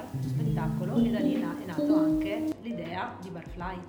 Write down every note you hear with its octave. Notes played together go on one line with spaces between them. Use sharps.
C3
C3
D#3
A3
A#3
A3
D4
C4
D4
D#4